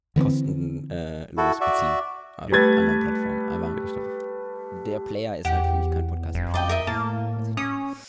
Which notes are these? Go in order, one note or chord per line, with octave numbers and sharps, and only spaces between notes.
D3 E3 A#3 C4
E4 F#4 A4
F#4 D5 E5
G3 A3 B4 G#6 A6
E2 G4 F#5
E1 F2
F#2 D5 D#5 G5
A#4 D#5 E5
A2 A#3 A5
C#4 D#6